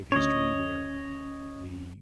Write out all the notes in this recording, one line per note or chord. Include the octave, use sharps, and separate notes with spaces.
D2 C#4 C#5 D#5